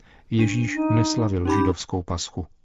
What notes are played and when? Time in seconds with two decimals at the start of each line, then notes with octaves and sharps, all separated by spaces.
0.39 D4 D#7
0.74 D#4
1.45 C#4 D#4 G4 B5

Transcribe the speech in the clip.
Ježíš neslavil židovskou paschu,